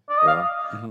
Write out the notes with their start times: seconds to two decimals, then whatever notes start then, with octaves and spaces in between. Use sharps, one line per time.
0.09 D5
0.17 D#5
0.27 F5